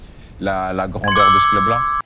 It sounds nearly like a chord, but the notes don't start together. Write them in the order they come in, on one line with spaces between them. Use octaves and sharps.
G#6 C6 C#7 D6 E6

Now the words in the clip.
la grandeur de ce club-là.